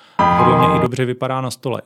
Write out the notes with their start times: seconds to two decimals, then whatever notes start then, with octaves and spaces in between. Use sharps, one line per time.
0.19 F2 G5 B5
0.38 G#5 C6
0.45 D#3
0.58 G#5 C6